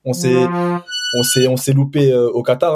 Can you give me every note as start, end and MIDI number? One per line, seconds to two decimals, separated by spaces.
0.13 0.76 53
0.88 1.44 90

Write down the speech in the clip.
On s'est, on s'est, on s'est loupé euh, au Qatar.